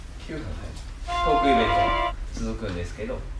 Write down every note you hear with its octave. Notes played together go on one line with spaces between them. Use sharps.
F4 F5
E4 D5 F5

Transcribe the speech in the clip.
9本 トークイベントが続くんですけど